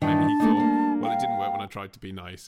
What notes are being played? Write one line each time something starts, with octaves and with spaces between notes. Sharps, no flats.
G2 D#3 E3 D4 A5
A3 A#3 D#4
G3 A#3
F5 G5